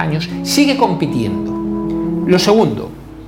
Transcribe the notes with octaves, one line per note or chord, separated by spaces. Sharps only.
F3
F3 C#4
G#3 E4
G#3
G#3
E3
F3
G3